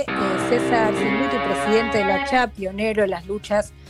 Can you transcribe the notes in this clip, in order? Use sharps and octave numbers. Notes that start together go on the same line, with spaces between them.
C2
C#3
C#4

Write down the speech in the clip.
Eh, César Sigluti, presidente de la CHA, pionero en las luchas